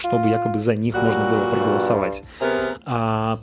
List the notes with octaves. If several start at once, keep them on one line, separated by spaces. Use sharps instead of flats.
F4
A#2 F#3 G3 F#4
G2
C3 B3 G#4 A#4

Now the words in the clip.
чтобы якобы за них можно было проголосовать. А,